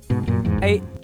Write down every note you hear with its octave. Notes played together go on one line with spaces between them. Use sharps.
G#2 B2
B2
F#2 A#2
E2 G#2
F#2